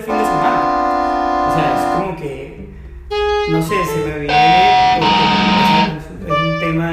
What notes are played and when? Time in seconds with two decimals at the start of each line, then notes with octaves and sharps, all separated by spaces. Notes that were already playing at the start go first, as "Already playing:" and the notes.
0.08 B3 C4 D4 F4
3.10 G#4
3.69 C6
3.86 A4
4.29 C5 F#5
5.01 F#3 G#3
6.31 D5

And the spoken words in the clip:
fin de semana. O sea, es como que, no sé, se me viene porque es, algo, es un tema